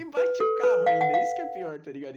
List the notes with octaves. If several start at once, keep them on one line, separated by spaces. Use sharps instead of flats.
B4
A4
B4
F5
F#5
F5